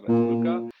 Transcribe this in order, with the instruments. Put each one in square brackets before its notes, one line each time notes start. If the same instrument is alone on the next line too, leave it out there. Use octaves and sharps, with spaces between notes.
[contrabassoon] A#2